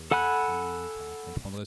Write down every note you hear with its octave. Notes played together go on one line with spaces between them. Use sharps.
A4 F#5 G#5 B5 F#6